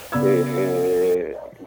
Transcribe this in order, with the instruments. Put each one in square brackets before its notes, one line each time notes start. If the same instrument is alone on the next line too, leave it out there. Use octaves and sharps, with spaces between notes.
[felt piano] C#3 B3 D5 B5 E6 G#6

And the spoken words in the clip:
eh,